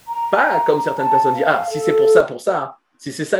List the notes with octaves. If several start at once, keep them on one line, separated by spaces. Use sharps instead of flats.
A#5
A5
F5
A4